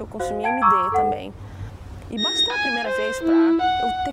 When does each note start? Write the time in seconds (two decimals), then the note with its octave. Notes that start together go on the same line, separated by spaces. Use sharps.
0.19 F#4 C5 F5
0.43 F5 G5 A5 G#6 D7
0.61 A#5 C#6 D6 E6 G#6
0.92 A4 F#5
2.19 A#6
2.52 G#5
2.87 C5
3.23 E4
3.61 F#5